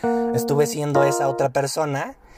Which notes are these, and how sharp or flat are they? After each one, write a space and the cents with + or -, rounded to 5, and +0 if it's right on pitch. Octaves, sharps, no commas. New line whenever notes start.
A#3 +0 F#5 -10
F4 +0 A#4 +0 D#5 +0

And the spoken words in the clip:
estuve siendo esa otra persona